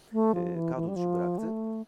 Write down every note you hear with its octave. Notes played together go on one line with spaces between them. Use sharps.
A3
F3
E3
E3
G3
F3
A3